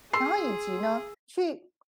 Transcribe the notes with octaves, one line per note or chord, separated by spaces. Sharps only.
G#4 C6 E6 C7